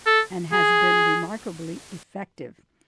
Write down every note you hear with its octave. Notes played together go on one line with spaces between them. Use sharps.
A4
G#4